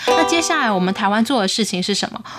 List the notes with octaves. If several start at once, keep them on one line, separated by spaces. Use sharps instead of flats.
B3 G4